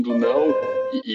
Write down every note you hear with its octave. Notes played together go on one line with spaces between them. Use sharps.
D5
C5
B4
C5
C5